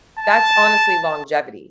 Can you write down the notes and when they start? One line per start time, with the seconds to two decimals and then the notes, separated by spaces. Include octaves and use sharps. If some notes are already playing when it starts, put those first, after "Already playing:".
0.19 A5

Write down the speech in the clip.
that's honestly longevity.